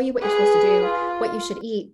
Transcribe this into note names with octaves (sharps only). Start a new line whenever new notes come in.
G#4 B4
F4